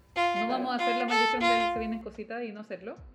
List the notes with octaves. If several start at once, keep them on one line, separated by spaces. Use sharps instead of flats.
F4
F4
A4
F4